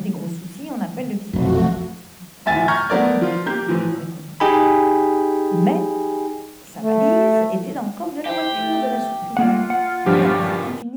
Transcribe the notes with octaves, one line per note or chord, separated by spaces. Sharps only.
F1 B1 F#2 F3 A3 F#4
D1 E5 G#5 A6
A#5 C#6 F6 G6 G#6
A3 B3 A#4 D5
F3 F4
A#3 G4 G6
A2 E3 F3
D#4 G4 G#4 G5 G#5 B5
A3
G4 C5
A3
A3 A#3 F4 F#5
F#5
G2 A#2 C#3 F3 G4